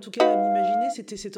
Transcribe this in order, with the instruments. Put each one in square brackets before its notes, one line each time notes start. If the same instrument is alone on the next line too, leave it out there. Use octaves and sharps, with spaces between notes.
[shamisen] D#4 F#4 B4 [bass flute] F5